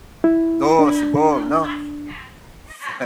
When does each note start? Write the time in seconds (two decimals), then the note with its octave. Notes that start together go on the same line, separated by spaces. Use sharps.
0.24 E4
0.79 D4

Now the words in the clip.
Doce, bolo, não?